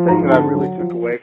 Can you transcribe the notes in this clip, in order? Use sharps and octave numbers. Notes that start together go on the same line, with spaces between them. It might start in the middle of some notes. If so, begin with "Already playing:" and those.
Already playing: F3
G#2 A#5
D3 A5
F#3
F3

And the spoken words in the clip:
thing that I really took away